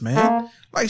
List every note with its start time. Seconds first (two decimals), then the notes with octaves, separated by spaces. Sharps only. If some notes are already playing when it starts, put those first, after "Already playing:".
0.16 A3 A#3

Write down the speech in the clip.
man. Like